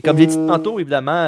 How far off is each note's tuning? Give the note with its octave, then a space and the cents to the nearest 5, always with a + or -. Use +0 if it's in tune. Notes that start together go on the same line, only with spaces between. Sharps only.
D#3 +35